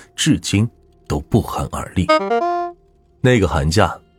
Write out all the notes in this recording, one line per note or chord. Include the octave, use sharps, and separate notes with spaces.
D#4
G3
A#3
F4